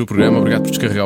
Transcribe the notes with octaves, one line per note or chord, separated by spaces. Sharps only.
D#3 G3 C4 F4 A4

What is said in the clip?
o programa, obrigado por descarregar